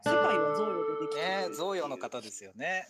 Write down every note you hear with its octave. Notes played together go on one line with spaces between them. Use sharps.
D4 A4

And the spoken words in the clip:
世界は贈与でできていね贈与の方ですよね。